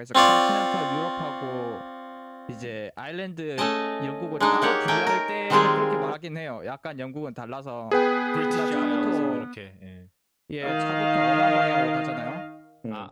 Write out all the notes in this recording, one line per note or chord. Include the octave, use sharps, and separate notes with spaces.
C4 F4 C#5 D5
A3 C#4 D#5 A5
G#3 D4 D#4
A#3 G4 C#5 F#5
A3 A#4 G5 G#5
A#4
D#3 G3 G#3 C4 F4 G#4
B3 G#4 B4 G5
D4
D#3 D#5 F5